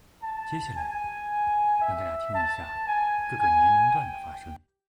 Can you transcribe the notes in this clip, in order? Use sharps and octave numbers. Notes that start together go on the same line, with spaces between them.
A5
G#5
E5
A5
G#5
G#5
G5